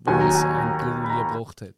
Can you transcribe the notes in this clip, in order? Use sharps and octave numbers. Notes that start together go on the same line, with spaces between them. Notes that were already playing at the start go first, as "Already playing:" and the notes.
D#2 D#3 F#3 G#5
A#5
G#5
A#5
B5
A#5